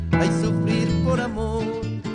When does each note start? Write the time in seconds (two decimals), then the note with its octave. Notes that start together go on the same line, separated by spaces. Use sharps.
0.13 B1 E3